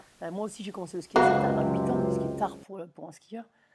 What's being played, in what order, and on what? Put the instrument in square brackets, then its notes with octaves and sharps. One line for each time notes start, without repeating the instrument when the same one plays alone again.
[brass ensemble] C#2 F#2 C3 [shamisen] F#4 F5